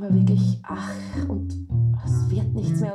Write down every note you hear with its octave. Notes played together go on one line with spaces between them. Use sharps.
A#2 F#3 G3
G2
F2 C4 C#4
D#2 A#2
F2 G#2 B2
G2 C#3 E3